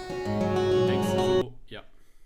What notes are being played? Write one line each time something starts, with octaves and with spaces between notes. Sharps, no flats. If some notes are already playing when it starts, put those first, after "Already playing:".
Already playing: F#4
C#4
G#2
F#3
F#4
C#4
G#2
F#3
F#4